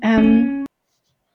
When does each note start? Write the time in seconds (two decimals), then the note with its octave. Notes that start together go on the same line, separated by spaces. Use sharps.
0.17 C#4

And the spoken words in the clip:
Ähm,